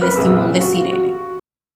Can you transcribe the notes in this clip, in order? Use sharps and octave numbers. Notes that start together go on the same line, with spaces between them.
F2 A#4 B4 B5 F6 F#6
A#1 C3 G#4 E6
C#3
F4 F#4
F#4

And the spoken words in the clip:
de Simón de Sirene.